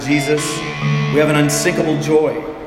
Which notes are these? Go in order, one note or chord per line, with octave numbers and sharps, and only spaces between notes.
C#3 G4 E5 F5
D2 C#3 E3
E2 D3 G#3 A3
E5